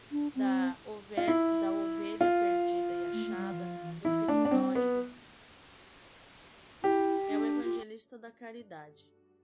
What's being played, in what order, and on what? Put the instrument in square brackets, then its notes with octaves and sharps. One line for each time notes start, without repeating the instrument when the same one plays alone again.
[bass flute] D4
C4
[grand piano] F4
E4
F4
[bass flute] A3
A3
G3
E3
F3
E3
[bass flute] E3 [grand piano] E4
[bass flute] A3 [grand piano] D4
[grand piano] D4
[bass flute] G3 [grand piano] C4
[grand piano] B3
[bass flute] E4 [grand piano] G4
[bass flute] D4
F4